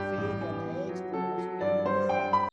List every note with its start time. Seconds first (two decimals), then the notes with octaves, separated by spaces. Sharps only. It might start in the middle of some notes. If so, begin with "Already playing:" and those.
Already playing: G2 G4
0.18 A1
0.41 E3
0.65 B3
0.89 F#3
1.13 F#3 A4
1.38 F#3
1.61 G2 D5
1.85 G3 C5
2.09 G2 G5
2.33 B5